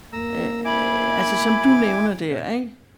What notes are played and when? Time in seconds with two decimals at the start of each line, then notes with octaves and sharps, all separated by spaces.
0.13 A#3 A#5 E6
0.65 E4 G#5 B5 D6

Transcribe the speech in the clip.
Øh, altså, som du nævner der, ikke?